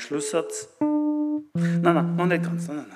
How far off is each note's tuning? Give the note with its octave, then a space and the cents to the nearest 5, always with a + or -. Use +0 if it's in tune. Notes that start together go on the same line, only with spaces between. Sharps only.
A4 -45
D4 +35
F3 -45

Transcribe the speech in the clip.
Schlusssatz. Nein, nein, noch nicht ganz. Nein, nein,